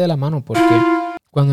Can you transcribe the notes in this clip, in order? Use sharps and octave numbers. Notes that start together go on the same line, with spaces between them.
E4 F4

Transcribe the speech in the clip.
de la mano porque cuando